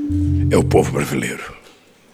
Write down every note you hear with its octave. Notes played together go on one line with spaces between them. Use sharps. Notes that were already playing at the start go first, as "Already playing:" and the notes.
Already playing: D4
F2
C3
C3
F2